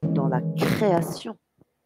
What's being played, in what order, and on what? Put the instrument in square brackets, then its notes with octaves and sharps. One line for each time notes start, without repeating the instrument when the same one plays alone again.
[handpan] D#3 E3 G#3 C#4